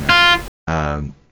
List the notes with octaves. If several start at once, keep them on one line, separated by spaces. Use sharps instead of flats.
F4